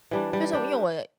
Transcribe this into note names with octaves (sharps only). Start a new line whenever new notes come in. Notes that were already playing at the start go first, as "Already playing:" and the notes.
E3 G3 D4
G3
D4 G4